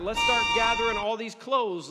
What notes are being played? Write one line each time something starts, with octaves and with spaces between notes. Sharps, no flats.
A#5 D6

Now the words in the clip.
Let's start gathering all these clothes.